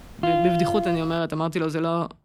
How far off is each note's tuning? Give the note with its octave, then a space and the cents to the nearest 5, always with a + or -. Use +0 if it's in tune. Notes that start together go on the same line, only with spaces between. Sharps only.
F4 -25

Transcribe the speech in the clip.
בבדיחות אני אומרת, אמרתי לו, זה לא,